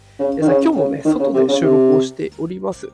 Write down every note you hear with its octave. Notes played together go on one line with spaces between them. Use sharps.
C#3
D#3
C#3
C#3
D#3
C#3
C3
C#3
C3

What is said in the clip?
えさ、今日もね、外で収録をしております。